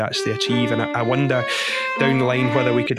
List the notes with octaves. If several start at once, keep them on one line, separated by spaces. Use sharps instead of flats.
G4
D4
F4
C#5
C5
A#3
D4